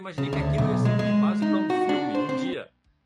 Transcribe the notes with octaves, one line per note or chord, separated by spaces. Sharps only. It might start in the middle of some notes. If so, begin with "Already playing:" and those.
C#3
D2
B1
G#3
G#3
D#4
F#4
D4
C5
C4